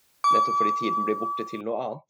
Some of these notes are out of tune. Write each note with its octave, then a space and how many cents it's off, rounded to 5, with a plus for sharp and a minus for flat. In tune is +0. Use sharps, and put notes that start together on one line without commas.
D6 -35